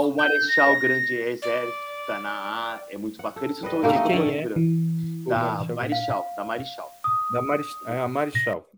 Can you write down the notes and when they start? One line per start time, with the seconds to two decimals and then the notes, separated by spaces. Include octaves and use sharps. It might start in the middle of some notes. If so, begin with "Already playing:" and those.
0.18 G6
0.48 A#6
1.42 D5
3.19 F#5
3.36 A4
3.63 G3 B4 D#5
3.83 A3 A#3 G4
3.96 A3 D#4 D#5
4.10 D3 A3
4.56 E3
5.92 F5
7.04 D#6
8.35 A#6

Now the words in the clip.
o Marechal Grande Reserve tá na A, é muito bacana. Isso eu tô, eu estou é? lembrando. Da Marechal, Marechal, da Marechal. Da Marechal, é a Marechal,